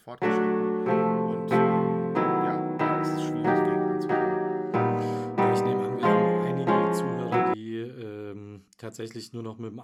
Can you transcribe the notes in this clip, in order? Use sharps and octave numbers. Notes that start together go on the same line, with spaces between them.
F#3 A3 D4 F#4
C3 F3 A3
C3 F3 A3
D#3 F#3 B3 E4
D#3 F#3 B3 E4
F#3 A#3 D#4 G4
F#3 A#3 D#4 G4
A#2 G3 B3 D#4
A#2 G3 B3 D#4
F3 G#3 C#4 F4
F3 G#3 C#4 F4
F#3 B3 E4